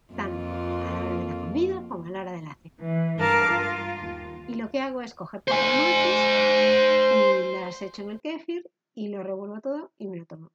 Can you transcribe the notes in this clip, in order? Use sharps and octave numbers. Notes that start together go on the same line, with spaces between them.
F2 A#3 F4
E3
G2 A#4 F5 A5 D6
F4
D#2
C5 G#5